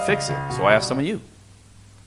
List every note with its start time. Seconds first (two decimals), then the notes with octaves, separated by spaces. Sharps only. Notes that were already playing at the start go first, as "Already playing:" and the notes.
Already playing: G3 D#5 F5
0.09 C#2
0.29 C#2
0.50 B2
0.70 G3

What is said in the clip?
fix it. So I ask some of you.